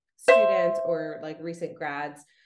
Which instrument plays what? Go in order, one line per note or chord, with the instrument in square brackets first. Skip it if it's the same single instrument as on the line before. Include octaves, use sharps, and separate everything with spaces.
[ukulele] C5 E5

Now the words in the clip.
students or like recent grads